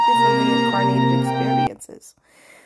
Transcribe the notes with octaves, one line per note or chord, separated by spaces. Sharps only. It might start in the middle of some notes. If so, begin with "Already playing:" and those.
Already playing: A#5
C3 A#3
C3 A#3 A#5
C3 A#3 G5